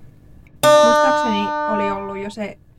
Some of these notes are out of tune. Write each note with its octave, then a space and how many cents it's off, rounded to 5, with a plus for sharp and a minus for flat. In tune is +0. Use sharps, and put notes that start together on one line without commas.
D4 +35